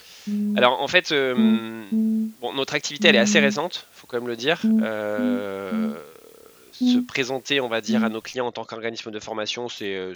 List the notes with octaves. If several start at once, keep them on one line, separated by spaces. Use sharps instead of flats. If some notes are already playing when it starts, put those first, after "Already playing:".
G#3
A3
A3
G#3
A3
B3
A3
B3
A3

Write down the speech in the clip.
Alors, en fait, euh, bon, notre activité, elle est assez récente, faut quand même le dire se présenter, on va dire, à nos clients en tant qu'organisme de formation, c'est, euh,